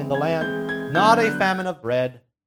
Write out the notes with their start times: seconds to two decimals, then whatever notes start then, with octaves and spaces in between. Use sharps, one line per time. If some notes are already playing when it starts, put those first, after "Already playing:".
Already playing: E3 G#3 C4
0.14 G#6
0.40 E3 G#3 C4 G6
0.69 G#6
0.95 D3 F#3 B3 G6
1.22 F#6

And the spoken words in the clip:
in the land, not a famine of bread,